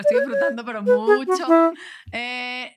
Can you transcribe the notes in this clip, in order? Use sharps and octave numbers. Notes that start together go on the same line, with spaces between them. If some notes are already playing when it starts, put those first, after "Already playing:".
D5
B4
C#5
C#5
B4
G#4
F#4
E4